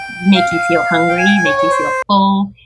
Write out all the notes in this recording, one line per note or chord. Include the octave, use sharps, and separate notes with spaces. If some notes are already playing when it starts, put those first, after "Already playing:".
Already playing: G5
F5
G5
G#5
G5
G#5
C#5
C#5
C5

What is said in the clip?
make you feel hungry, make you feel full,